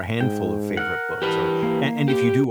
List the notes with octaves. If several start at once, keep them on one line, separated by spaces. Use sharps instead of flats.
G#2 G5
A#4 F#5
E3 G4 B4
A#3
G4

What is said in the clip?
a handful of favorite books? Or and, and if you do,